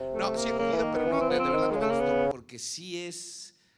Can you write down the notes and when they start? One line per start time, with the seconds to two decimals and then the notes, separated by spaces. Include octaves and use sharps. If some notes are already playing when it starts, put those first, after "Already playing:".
Already playing: C3
0.13 A3
0.36 A#3
0.59 C#3 A#3
0.73 E3 A#3
0.83 D#3
0.95 B3
1.07 E3
1.12 C#4
1.21 C4
1.30 F3 B3
1.39 C4
1.54 D#3
1.71 G#3
1.76 C#3 A3
1.90 A#3
2.00 B3